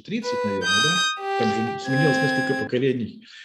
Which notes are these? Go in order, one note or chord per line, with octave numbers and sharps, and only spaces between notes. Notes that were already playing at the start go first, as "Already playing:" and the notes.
B4
D#6 G6
G4
C4 G#6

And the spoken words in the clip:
30, наверное, да. Там же сменилось несколько поколений